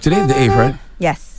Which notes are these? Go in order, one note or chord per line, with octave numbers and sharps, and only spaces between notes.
G4
G4
G4